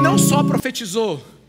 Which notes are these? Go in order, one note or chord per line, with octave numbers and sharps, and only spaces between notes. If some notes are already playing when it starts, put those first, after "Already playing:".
Already playing: C#3 C#6
E3 G3
C#3